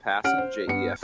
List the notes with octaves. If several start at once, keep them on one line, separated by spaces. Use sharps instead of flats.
C#4 F#5 F6 D7
C5
G2 B3 C#7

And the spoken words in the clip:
Passan, J E F